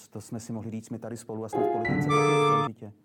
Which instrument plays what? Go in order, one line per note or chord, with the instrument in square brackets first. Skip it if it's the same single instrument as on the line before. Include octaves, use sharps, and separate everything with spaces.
[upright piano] F4 G#4
D3 B6
[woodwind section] A#3 G#4 A4 [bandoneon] D6